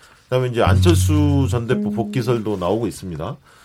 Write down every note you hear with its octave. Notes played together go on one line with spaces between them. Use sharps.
F#2
G#3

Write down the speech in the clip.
그다음에 이제 안철수 전 대표 복귀설도 나오고 있습니다.